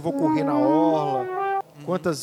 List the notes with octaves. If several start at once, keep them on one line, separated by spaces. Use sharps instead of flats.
C#4
D#4
C#4
D4
D#4
G4
F#4
G4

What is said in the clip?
vou correr na orla. Quantas